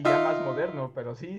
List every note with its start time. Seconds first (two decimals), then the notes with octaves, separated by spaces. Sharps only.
0.05 D#4 F4 E5